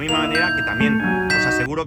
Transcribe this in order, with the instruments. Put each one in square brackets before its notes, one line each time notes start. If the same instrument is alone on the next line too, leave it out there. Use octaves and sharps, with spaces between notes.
[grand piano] A#3 D#4 E4 [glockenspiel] F7
[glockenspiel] G6
[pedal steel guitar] A3
[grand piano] G2 F#3 [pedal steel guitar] G#5
[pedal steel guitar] D#4 F#4 [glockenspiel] G6 B6 E7